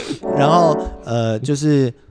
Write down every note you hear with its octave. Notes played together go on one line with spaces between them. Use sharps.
F#3 G3 A3 C#4 D#4 F#4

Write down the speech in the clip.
然后呃就是